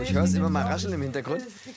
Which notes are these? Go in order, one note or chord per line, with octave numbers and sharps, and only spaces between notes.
F#2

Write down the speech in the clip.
Ich höre es immer mal rascheln im Hintergrund.